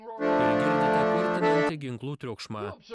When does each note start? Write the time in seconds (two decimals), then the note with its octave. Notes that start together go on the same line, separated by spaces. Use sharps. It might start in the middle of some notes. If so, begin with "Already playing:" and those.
0.20 F3 A3 D4
1.40 A3 D4 A4 E5